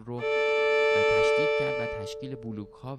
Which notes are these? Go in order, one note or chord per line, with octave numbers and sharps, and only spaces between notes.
A4 D5